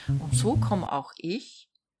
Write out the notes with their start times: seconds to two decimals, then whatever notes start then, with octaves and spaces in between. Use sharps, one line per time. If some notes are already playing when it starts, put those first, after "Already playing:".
0.09 C#3
0.32 B2
0.55 A2